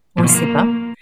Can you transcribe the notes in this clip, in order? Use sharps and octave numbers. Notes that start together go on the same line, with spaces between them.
A#2
B2
F3
A#3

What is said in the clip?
on ne le sait pas.